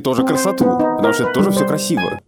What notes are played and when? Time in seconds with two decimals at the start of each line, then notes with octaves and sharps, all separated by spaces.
0.18 C4
0.35 C5
0.61 B3
0.79 D#4
1.03 A#4
1.24 B4
1.39 G3
1.56 C5
1.97 G#5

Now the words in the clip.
тоже красоту, потому что это тоже все красиво.